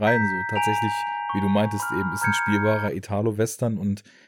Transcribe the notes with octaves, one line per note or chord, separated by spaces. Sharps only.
A#5 G6 B6
G#5 A#5 D7 F7
C#6
B5 F6
A#5 F6 G6 G#6 C#7